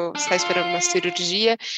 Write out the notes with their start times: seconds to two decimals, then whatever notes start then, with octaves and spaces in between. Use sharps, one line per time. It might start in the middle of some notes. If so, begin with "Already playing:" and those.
0.15 D4
0.27 A4
0.39 F4